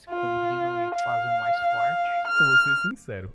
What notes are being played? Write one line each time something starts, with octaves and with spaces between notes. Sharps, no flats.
F4
F5
F6